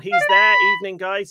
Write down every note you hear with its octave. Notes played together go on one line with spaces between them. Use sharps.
F5
D5
B5